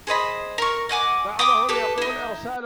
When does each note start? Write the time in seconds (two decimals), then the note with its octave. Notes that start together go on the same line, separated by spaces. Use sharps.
0.07 G#4 C5 D#5 B5
0.58 A#4 C#6
0.89 D#5 F#5 G#5 D6
1.39 G5 D6 D#6
1.69 G4 A4 B4
1.98 D#4 E4